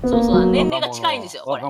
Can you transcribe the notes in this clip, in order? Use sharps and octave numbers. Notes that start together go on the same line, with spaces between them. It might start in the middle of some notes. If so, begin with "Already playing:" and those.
B3
A#3
F#3